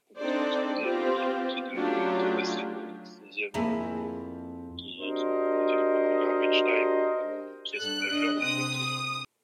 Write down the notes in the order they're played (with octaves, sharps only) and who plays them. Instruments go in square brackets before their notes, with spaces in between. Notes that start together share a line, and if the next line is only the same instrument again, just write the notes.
[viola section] C4 D4 D#4 A4 C5 D5
B3 C4 F4 G4 C5
F#3 A3 C#4 D4 F4 G4
[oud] F2 E4 G#4 [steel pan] A#3 E5 A#5
[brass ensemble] D4 F#4 G4 A#4 C5 D#5
[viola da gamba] G2 A4 [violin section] F#6
[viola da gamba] D4 D#5
[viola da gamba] C3 C4 [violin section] D#6